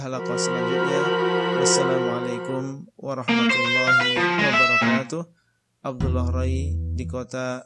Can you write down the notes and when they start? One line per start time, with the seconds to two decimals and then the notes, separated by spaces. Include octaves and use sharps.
0.14 F3 F#4 A#4 B5
3.29 A#3
3.50 C5
3.65 C5
3.87 F5
4.01 B4
4.17 F3
4.39 G#3
4.53 E5
4.82 A#2
6.00 E2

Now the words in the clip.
halaqah selanjutnya. Wassalamualaikum warahmatullahi wabarakatuh. Abdullah Rai di kota